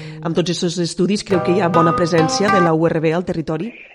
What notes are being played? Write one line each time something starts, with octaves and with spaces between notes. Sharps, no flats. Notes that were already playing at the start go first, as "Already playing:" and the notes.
Already playing: D#3
B2 G3
B3
C4
G4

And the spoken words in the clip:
Amb tots aquests estudis creu que hi ha bona presència de la URB al territori?